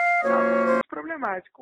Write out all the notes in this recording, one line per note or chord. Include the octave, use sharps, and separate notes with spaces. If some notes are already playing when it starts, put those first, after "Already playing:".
Already playing: F5
D#5
F#2 F3 A#3 C#4 C#5
C5